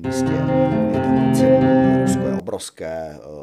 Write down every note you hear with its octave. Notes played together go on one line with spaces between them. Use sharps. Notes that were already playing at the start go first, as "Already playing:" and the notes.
C3
D#3
C4
A3
C3
D#3
C4
C3
G3
G3